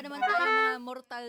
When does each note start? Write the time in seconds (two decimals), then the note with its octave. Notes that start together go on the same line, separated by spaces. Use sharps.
0.22 F#5
0.28 G#4
0.33 F5
0.39 F4
0.45 A4